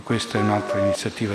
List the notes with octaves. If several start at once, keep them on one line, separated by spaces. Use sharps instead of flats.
D6
F#4
D5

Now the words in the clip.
questa è un'altra iniziativa